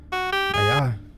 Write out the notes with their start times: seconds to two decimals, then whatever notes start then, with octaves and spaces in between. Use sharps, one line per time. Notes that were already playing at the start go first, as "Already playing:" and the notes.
0.12 F#4
0.32 G4
0.53 G#4